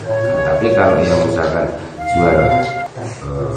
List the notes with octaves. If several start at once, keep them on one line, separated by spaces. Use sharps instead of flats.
C#5
F5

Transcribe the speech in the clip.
Tapi kalau yang misalkan jual e,